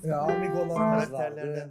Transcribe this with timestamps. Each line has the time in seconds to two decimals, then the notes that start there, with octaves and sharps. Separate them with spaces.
0.24 F4 G4
0.76 A3 C6 D6